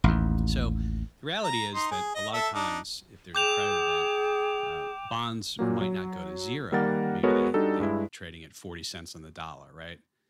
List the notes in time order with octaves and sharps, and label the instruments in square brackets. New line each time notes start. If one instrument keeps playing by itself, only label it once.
[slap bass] A1 D#2
[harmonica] A#5
D#4 C6
G#4
D#5
A4 E5 E6
D4 D#4
[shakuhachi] G#4 [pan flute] G5 [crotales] D6 G6 F7
[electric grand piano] A#2 F#3 A#3
F#3
D#3 G3 A#3 A#4 F#5 A6
G#3 B3 F#4 A4 A#4 C#5
G3 D4 D#4 F#4 A4
G2 G#3 E4